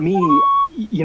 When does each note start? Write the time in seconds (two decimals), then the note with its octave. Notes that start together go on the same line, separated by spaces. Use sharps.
0.14 G5
0.21 C6
0.28 C#6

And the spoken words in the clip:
me, you